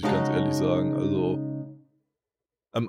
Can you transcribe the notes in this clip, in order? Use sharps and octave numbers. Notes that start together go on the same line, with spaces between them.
C#3 G#3 D#4 E4 F#4 A5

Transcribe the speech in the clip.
ich ganz ehrlich sagen. Also am,